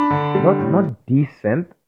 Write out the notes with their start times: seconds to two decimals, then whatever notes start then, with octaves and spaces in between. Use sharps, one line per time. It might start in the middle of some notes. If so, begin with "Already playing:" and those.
Already playing: D4 B5
0.11 D3
0.35 G3
0.59 A2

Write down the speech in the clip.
not not decent.